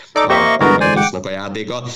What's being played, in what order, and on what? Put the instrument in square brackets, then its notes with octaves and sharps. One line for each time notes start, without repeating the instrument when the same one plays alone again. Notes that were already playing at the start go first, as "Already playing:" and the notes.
[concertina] D#4 A4 [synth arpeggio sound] D5 D6
[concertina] A#3 D#5 C#6 [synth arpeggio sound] G4 C5 E5
[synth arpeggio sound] D3 E3 G#3 [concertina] B3 F#4 A#4
[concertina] C5 D5 G#5
F#5 G5 D6